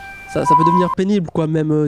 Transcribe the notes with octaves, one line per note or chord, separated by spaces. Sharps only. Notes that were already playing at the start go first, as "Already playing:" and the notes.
Already playing: G5
B5
C6
C6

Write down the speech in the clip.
ça, ça peut devenir pénible, quoi, même.